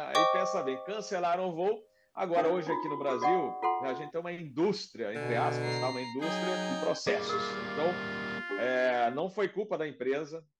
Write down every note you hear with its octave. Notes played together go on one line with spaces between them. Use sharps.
C5 D#5 G5 C#6 D6
C#4 D#4 A#4 C#5 G5 D#6
D4 D#4 F4 F#4
F#4
F#4 G#4 D#6
F#4 D5 D#5 F#5 C#6
F4 A4 F#5 C6
B2 D3 G#5
A#5 C7
F#3 D#4 G#4 G5 G#5
G3 A#3 G#4 D5 D#5
F4 G4 A#4
D4 G4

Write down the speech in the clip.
Aí pensa bem, cancelaram o voo. Agora, hoje aqui no Brasil, a gente tem uma indústria, entre aspas, tá? uma indústria de processos. Então, é, não foi culpa da empresa.